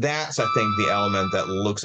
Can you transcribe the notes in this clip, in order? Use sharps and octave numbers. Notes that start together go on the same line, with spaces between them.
D6 E6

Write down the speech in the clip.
that's i think the element that looks